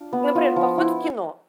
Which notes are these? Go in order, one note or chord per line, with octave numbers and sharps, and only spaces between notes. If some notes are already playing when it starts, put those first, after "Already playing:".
Already playing: D4 F4
B3
F4
F3
E4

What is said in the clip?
например, поход в кино.